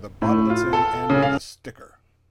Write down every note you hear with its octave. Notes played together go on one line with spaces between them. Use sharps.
A2
F4
A4
C#3
F5